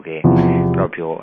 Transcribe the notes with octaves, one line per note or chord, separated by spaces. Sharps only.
E2 C3 F3